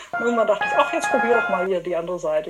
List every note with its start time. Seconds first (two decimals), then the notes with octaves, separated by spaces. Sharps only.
0.13 F5
0.61 G#5
0.74 F5
1.04 G#5
1.11 F5
1.19 G#5
1.33 F5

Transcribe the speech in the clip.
Und irgendwann dachte ich, ach, jetzt probier doch mal hier die andere Seite.